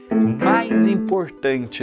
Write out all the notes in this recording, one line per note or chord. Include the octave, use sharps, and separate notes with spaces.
A2 A3
E3 G3 C4
A2 A3